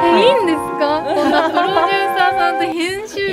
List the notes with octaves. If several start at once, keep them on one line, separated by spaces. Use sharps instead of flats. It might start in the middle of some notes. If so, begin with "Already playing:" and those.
Already playing: C#4 E4 G4 C5 A#5
G5
C#4 F4 A#4 G#5
G4 C#5
F4 A#4 C#5 G5
G4 C5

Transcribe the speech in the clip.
え、い、いんですか？こんなプロデューサーさんと編集